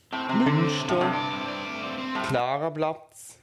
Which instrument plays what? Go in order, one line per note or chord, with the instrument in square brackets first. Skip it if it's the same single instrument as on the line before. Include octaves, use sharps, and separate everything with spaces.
[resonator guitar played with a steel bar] A2 [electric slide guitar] C4
[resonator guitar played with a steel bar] C3 [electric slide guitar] C4
[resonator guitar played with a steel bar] D3 [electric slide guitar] C4
[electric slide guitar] D4
C3
[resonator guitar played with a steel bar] A2
[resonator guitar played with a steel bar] G2 [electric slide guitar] C3
[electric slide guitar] D5
C4
D5
A3
C4
C4
[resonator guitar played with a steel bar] A2 [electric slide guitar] G3